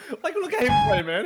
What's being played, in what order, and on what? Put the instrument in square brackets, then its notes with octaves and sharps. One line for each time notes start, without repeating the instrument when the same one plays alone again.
[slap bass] G1 C#2 G#2 [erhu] G#5